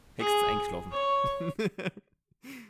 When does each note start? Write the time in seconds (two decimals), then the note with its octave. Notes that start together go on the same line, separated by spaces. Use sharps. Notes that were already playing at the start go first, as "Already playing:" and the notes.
0.20 G#4
0.92 C#5